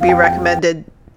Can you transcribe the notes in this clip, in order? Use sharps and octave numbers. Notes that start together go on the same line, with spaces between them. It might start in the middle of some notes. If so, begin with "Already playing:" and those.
Already playing: F2 F3 F5
G5
G5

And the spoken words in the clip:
be recommended